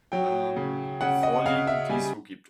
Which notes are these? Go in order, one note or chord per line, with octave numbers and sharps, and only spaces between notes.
F#3 G5
C#3
C#3 F#5
D#5
C#3 F5
E5
G3 G#5